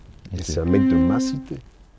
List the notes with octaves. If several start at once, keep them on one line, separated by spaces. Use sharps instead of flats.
C4